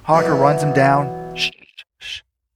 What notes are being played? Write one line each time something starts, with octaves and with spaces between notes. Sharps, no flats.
B2 E3 F#3 B3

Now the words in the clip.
Hocker runs him down,